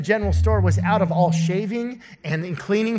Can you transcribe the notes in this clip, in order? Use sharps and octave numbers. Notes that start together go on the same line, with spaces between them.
E2
G2
F3
E3
E3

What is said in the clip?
general store was out of all shaving and cleaning